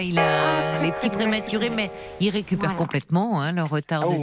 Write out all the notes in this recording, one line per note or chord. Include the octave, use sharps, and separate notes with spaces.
G4 A#4 C#5 D#5 F#5 G#5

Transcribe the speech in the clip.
Il a Ah, très, les petits prématurés, mais il récupère Voilà. complètement hein, le retard de Oh.